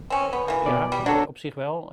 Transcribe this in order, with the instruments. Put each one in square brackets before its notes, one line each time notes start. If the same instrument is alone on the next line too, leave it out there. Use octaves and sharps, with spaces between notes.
[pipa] C4 C#4
B3
E3 A#3
[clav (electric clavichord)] B2 D5
[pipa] G3
[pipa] F#3 [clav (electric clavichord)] D4 A4